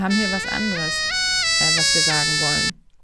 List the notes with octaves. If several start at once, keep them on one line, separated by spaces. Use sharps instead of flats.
A4
B4
D#5
F#5
E5
C#5
A4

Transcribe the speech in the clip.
haben hier was anderes, äh, was wir sagen wollen.